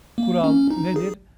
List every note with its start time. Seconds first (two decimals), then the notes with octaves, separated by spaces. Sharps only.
0.18 A#3
0.44 C#4
0.70 D#4
0.96 G#4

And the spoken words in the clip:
kural nedir?